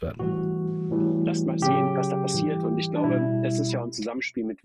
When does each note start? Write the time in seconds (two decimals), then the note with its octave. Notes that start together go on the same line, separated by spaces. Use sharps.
0.19 A2 E3 G3 F#4
0.91 A2 E3 G3
1.62 C#3 F#3 G4
2.33 A2 E3 G3
2.96 D4
3.04 B2 G3 E4